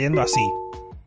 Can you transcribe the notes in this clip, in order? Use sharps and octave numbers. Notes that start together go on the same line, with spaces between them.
F#4
A#4
A5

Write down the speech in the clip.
yendo así.